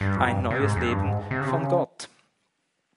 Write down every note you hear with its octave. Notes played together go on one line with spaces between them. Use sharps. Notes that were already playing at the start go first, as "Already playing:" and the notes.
G2
F2
G2
C3
G#2
F2
G2
G#2
C3
C#3
C3
C#3